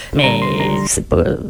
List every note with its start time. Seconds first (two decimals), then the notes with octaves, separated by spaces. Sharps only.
0.24 D3 G3 D4 A#5
0.42 C6
0.60 D3 G3 D4 A#5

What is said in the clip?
Mais c'est pas...